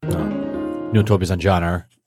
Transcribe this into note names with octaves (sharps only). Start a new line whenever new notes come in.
D#3
F3
G#3
C#4
D#4
F4